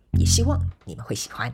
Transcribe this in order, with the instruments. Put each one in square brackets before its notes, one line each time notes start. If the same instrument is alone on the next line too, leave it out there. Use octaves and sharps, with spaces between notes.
[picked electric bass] F1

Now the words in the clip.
也希望你们会喜欢。